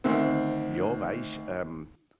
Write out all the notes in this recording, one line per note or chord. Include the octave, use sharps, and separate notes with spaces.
D2 D#3 C4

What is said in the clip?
ja, weißt ähm,